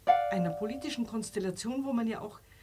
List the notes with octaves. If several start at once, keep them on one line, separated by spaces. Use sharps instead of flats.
D5 F5 F#5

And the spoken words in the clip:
einer politischen Konstellation, wo man ja auch,